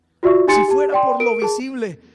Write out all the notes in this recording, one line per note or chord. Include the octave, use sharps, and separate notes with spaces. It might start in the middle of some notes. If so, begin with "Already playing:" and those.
F4 F#4 D5 E5 C#6
D#4 G4 G#5 C6 A6 C#7
G4 A5
D5 G5 C6
A#4 D7
G#4 A5